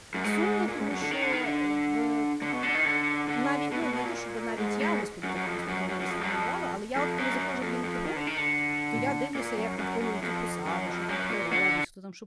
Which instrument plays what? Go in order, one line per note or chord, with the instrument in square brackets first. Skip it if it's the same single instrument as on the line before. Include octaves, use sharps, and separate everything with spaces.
[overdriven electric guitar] F#2
G#2
A#2
G#2
F#2
D3
D#3
D3
D#3
D3
D3
B2
D3
D#3
D3
D3
B2
B2
B2
A#2
G#2
G#2
F#2
F#2
F2
F#2
F#2
F#2
F2
F#2
F2
F2
F#2
F2
F2
D#3
D3
D#3
D3
A#2
F#2
F#2
F#2
F2
F#2
F2
F#2
A#2
D3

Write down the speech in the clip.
сумно, тому що в. Навіть ну не то, щоб навіть я, господи, так якось по-дурному сформулювала, але я, от коли заходжу в LinkedIn, то угу. я дивлюся, як там в кого які посади, що там хто робить, хто там що